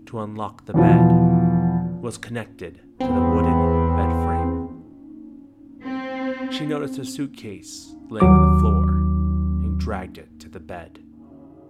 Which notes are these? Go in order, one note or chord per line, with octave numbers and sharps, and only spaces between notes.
E2 B2 F3
E2 B3 C4
C4
D#2 F#3 D6